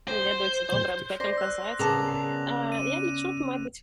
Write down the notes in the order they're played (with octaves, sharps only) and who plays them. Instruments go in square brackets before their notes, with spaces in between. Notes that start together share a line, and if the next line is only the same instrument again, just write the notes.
[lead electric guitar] C5
[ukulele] C5 [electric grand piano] D5 C6 [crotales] A#6
[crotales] E6 F#6
[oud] C#3 B3 [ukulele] G#4 A#4 A5 [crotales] D6 F7
[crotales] D#7